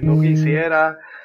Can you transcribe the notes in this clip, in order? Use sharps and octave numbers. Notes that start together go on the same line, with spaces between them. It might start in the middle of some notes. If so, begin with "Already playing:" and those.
D#3